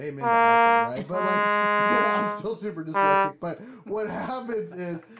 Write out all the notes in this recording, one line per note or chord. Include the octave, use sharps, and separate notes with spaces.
A#3
G#3
G3